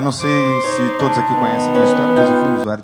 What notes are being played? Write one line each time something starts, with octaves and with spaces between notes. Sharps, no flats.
C5 D6
D#4 C#5
D4 E4
D#3 B3
C#4 B4
D#4 F4 G5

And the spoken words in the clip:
não sei se todos aqui conhecem a minha história, mas eu fui um usuário